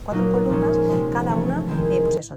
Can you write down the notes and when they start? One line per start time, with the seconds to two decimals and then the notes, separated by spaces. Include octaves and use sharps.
0.11 A#2 F#3 A#3 D#4
0.50 A#2 F3 G#3 C#4
0.89 C3 F3 G#3
1.29 E3 A3 C#4
1.68 D#3 G#3 C4 E4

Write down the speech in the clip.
cuatro columnas, cada una, eh, pues eso,